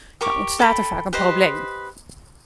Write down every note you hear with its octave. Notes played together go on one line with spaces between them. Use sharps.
G4 A#4 C#6 D6
A4 G5 B5
G4 B4 C5 D#5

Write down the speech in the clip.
ja, ontstaat er vaak een probleem.